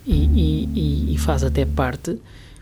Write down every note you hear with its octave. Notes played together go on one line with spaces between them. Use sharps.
D2 C4